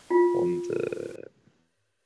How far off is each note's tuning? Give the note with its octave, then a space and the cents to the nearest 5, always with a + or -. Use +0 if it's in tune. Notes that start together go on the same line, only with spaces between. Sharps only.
F4 +10